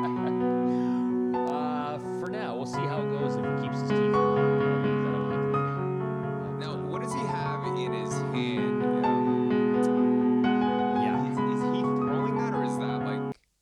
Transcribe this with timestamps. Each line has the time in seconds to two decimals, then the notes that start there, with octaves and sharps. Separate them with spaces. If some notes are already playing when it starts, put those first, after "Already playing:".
Already playing: B2 B5
0.16 F#3
0.40 B3
0.63 B2
0.87 B2
1.10 F#3
1.34 B3 A5
1.57 B2
1.80 B2
2.03 F#3
2.27 B3
2.50 B2
2.73 C#3 B5
2.97 G#3
3.20 B3
3.43 C#3
3.67 C#3
3.90 G#3
4.13 B3 C#6
4.36 C#3
4.60 C#3
4.84 G#3
5.07 B3
5.30 C#3
5.54 C#3 D#6
5.77 F#3
6.00 A3
6.23 C#3
6.47 C#3
6.70 F#3
6.94 A3 C#6
7.11 B5
7.18 C#3
7.29 A5
7.40 C#3
7.46 C#6
7.63 F#3 B5
7.87 A3
8.11 C#3
8.34 B2
8.57 G#3
8.80 B3
9.04 B2 A5
9.27 B2
9.50 G#3
9.74 B3
9.97 B2
10.21 B2
10.44 G#3 F#5
10.61 G#5
10.67 B3
10.79 F#5
10.91 B2 G#5
11.14 C#3 A5
11.37 G#3 B5
11.60 B3 B5
11.84 C#3 C#6
12.01 D#6
12.07 C#3
12.19 B5
12.30 G#3
12.36 A5
12.54 B3 G#5
12.77 C#3
12.88 F#5
13.01 C#3